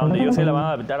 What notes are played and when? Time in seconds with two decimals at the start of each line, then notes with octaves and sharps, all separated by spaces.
0.01 D#3
0.10 F#3
0.19 C4
0.28 B3
0.37 D#3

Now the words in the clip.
donde yo sé la van a adaptar